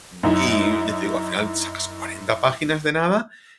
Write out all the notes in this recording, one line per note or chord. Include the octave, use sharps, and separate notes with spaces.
F#2 D#4 E4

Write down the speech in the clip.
Mm, Y yo te digo, al final sacas 40 páginas de nada